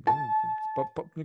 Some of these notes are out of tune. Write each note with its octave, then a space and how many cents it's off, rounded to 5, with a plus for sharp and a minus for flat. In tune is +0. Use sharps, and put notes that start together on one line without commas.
A5 -30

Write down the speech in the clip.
бы, ну, по, по, мне